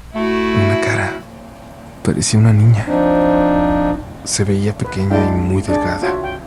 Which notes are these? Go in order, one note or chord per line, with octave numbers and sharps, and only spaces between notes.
A3 E4 F#4
F3 C4 D4 D#4
B4
G#3 D4 E4 D5 F5 G5
D4 G#4 D5
F4 F#4 C#5 E5
G5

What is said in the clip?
Una cara. Parecía una niña. Se veía pequeña y muy delgada,